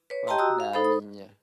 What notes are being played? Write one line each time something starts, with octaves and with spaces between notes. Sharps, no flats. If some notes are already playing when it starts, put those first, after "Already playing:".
B4 C#5
G4 D#5 G5 A5 A#5 C6
F#4 A#5 D#6 E6
F5
D#4 A4 C5 B5
D#6